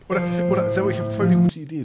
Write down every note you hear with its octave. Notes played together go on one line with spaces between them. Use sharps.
F3 C5
A2
A2
F3